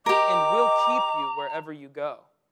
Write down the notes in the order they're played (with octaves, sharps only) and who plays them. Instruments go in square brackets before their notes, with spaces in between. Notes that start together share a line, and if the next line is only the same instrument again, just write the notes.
[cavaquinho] G4 A#4 [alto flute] D#5 [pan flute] A#5 [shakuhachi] D6